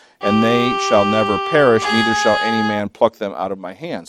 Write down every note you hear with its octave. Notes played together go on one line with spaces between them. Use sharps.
G4
G#4